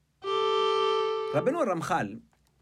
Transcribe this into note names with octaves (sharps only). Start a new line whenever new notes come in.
G4 A4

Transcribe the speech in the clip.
Rabeno Ramjal